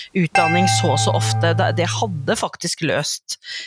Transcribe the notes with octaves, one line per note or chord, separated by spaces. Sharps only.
A2 G5 C7 E7